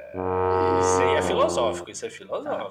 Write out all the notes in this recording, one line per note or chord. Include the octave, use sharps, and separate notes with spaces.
F#2
F2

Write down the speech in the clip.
Isso aí é filosófico, isso é filosófico.